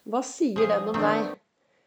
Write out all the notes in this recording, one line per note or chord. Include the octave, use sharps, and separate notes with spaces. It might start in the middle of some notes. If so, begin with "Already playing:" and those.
F3 G3 G#4
D#3 A3 B3 C4 D4